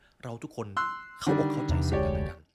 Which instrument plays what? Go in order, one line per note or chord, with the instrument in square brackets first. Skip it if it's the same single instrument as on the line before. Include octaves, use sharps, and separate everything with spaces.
[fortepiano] C6 E6 F#6
D3 D#3 G3
[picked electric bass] E2 C3 E3
[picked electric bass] F1 D2 G#3 [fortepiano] G4 C#5 D5